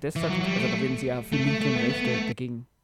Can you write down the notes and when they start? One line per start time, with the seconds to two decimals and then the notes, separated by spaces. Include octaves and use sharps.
0.16 E3
0.30 F#3
0.40 F#3
0.45 G3
0.59 A3
1.32 A3
1.46 A3
1.61 A3
1.75 B3
1.90 B3
2.04 A3